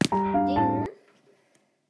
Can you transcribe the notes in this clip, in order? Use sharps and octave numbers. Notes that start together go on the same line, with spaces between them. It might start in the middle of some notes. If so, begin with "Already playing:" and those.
G3 A#5
D4 F5
A2 A5